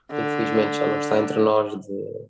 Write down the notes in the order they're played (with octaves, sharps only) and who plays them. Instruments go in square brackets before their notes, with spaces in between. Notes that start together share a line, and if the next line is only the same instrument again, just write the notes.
[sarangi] D3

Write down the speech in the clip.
que infelizmente já não está entre nós, de,